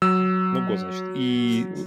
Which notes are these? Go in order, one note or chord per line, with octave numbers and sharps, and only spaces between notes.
F#3 E6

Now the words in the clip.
Ну, год, значит. И